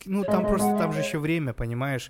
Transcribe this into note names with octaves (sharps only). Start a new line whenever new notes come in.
C#5
G#3 D#5
E5
G#3 D#5
G#3 F#5
E5
C#5